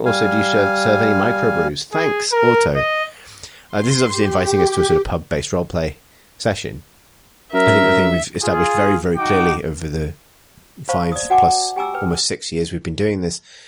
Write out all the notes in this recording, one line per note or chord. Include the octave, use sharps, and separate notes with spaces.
G3 F5 G#5
G#4
A#4
D#5
C6
G4
F#2 A#4 E5
F4 G#4
D#4 F#4 G5 D6
C5 F5 A5 B5 C#6
D5 D#6
F#4 F#5 G#5 A5 D6
G4 G5 G#5 A#5 D6 E6
B4 G5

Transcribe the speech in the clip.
Also, do you serve, serve any microbrews? Thanks, Otto. Uh, this is obviously inviting us to a sort of pub-based roleplay session. I think the thing we've established very, very clearly over the five plus almost six years we've been doing this